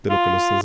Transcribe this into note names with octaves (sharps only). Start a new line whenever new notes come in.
F4